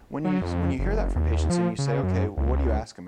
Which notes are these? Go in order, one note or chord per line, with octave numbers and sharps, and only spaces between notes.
F#3
F2
F#1
D#2
F3
C#3
F#2
C#2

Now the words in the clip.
When you when you hear that from patients and you say, okay, well, what do you ask them?